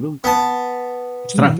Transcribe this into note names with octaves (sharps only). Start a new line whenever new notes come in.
B3 A5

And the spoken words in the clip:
non? Ostras, mm.